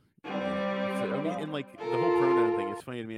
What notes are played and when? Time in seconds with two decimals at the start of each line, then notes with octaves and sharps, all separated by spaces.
0.24 G3 C4
1.79 F4 A4 A#4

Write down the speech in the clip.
yeah. That's, I mean, well, and like the whole pronoun thing. It's funny to me.